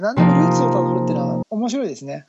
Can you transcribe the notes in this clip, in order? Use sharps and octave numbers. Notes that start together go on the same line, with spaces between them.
C3 F3 A#3 D#4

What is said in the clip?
何でもルーツをたどるっていうのは面白いですね。